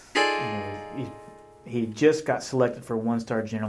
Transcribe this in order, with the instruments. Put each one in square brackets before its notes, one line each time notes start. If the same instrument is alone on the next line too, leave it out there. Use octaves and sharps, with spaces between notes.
[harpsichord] D#4 F4 G#4 A4 D5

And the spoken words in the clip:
You know, he he just got selected for one star general.